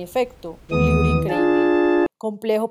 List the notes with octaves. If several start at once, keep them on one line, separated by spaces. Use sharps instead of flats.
D#2 E3 B3 D#6
D4 F4 G#4 A5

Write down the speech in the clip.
efecto, un libro increíble, complejo